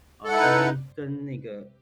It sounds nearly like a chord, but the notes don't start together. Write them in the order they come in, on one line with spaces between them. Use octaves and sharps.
A4 F#5 E4 B4 D#4